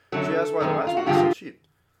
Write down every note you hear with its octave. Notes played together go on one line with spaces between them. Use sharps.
F#2 D3 F#3 A4
F#2 D#3 G#3
F4
F#4
G2 D3 F3 G#3 F4 G4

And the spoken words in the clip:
She asks why the last one is so cheap.